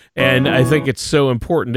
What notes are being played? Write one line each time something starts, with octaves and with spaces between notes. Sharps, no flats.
F#2 C#5
E3 B3